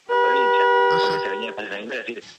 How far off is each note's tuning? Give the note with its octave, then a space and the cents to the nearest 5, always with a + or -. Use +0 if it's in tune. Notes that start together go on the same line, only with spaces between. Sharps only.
G4 +0 B4 -35